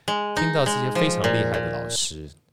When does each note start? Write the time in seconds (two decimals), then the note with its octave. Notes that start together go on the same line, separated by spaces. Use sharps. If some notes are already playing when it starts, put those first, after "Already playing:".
0.08 G#3
0.37 D#4
0.66 G#3
0.95 F3
1.24 A#2
1.54 A#2